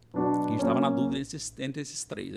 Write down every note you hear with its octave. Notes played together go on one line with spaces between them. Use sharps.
B2 F#3 B3 D4 F#4
F#3 A#3 C#4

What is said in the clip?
A gente estava na dúvida entre esses, entre esses, três.